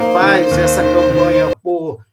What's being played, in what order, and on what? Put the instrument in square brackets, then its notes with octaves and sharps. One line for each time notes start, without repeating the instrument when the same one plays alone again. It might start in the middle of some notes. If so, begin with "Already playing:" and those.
Already playing: [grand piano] A#3 D#4 [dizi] C5
[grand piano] D#3
D#2
D#3
D#3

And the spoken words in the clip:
faz essa campanha por